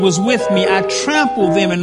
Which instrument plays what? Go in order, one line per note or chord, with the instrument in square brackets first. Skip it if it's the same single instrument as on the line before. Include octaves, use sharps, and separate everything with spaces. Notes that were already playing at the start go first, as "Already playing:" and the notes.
Already playing: [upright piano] G#4 [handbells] B4
[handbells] G5
[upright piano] C#5
[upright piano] B4 [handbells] D#5
[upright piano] A#4
[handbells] G4 [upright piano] G#4
[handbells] B4
G5
[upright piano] E4 [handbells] D#5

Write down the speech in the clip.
was with me. I trampled them in